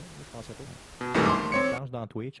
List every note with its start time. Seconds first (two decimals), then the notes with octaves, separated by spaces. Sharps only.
1.01 B2
1.14 A#1 F2 D#3 E3 G3 A3
1.26 C6 D6
1.52 C4 C#5 C#7